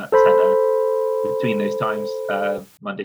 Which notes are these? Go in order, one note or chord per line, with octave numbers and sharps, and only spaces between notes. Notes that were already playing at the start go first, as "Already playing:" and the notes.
A4 C5 B5